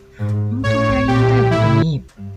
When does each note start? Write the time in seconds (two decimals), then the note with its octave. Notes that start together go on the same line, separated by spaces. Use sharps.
0.20 G#2
0.63 A2 C#5
1.07 A#2 G4
1.51 A2 E4